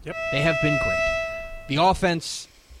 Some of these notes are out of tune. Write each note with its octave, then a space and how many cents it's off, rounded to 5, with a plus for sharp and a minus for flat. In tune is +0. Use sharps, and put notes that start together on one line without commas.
E5 -5